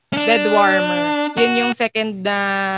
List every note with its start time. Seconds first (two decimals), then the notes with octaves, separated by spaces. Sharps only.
0.13 C#4
0.17 D4
1.37 F#4